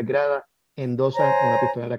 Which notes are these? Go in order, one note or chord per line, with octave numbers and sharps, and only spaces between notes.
C5 C#5 G#5 A#5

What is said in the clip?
grada endosan una pistola en la